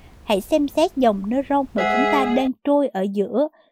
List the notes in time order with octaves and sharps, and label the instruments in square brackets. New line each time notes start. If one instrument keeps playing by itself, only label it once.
[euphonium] G#3 [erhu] G#4 [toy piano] C5 F#5 [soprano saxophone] E5